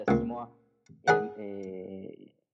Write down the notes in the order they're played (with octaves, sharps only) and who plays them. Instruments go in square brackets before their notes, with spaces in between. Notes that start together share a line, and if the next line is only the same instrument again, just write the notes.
[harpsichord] C#2 A#2
G#4 A#4 D5 F#5